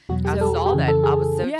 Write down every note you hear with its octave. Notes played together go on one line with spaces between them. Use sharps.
E2 B2 F#3 F#4
G4
A4
G#4
G4
F2 C#3 E3 G#4
A4
G#4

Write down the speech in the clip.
I saw that. I was so Yeah.